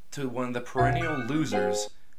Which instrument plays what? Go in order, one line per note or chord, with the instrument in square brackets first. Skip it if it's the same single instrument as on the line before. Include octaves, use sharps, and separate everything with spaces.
[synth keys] B1 B2 F#4 F5 G#6
D6 D#6 F#6 G6 C#7 E7
B3
G#4 C5 F#5 G#5